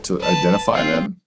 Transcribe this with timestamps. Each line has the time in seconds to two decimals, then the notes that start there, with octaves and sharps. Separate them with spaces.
0.19 B4 A5
0.73 C4 F4